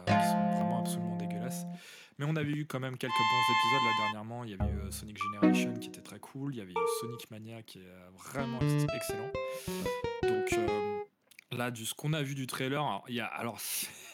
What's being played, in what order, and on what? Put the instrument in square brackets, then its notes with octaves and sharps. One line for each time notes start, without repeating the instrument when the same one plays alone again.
[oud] F3 G#3 F4
[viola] A5 C6
[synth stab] D2 G#2
D6
F#3 B3 D#4 F#4
A4 A#4 D6
[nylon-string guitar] A#3
D3
E5
G4
C5
F#3
B4
A#4
F#4
F4
G#4